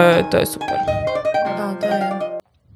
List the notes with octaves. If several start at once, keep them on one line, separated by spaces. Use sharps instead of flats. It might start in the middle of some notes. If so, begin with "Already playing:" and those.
Already playing: C3 D#3
G#5
G#5
G5
D#5
C5
D5
D#5
G5
C3 F3
D#5
G5
F5
D5
D#5